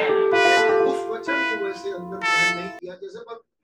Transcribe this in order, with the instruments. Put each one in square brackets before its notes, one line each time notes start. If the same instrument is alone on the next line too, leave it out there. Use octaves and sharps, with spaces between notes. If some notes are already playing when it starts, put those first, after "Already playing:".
Already playing: [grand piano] A4
G4
[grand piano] F4 [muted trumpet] B4
[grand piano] F4
A4
G4
F4
[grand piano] E4 [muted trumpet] B4
[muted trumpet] A4